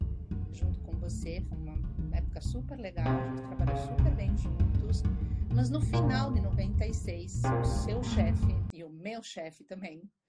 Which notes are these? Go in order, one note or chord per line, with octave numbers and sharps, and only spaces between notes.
F2
F#2
F2
F#2
A2
D#3
C#3
D#3
C3
C#3
D#3
C#3
C3
A#2
C3
C3
C#3
C3
C#3
D#3
F#2
F2
F#2
F#2
F#2
F2
F#2
A#2
A2
A#2
A2
F2
F#2
A2
F#2
F2
F2
F#2
A#2
C3
A#2
A2
F#2
A2
F3
C3
A#2
A2
F#2
F2
F#2